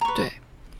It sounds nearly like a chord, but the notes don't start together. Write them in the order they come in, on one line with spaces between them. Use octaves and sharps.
A#5 C#6 B4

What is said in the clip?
对，